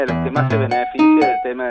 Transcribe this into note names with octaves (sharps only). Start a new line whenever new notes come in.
E2
C3
A2
F#5
D#4
F#5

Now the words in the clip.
de las que más se beneficia del tema